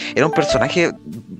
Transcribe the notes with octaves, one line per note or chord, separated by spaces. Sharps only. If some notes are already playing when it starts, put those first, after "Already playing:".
A4
G5
D5
E5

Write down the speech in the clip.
era un personaje,